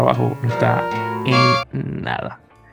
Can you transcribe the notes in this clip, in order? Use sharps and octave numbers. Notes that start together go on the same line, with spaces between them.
C#3
E2 F3 G3 A#4
A2 F#4
C#5 F5 D6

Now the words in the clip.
abajo no está en nada.